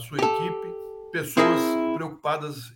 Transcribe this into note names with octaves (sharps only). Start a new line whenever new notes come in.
G4 A4
C4 E4 G#4 A#4 C5 E5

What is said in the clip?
sua equipe pessoas preocupadas